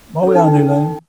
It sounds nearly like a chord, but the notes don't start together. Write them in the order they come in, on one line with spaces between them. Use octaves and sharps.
C#4 A4 B4 D#4 G5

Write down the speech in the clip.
מה הוא יענה להם?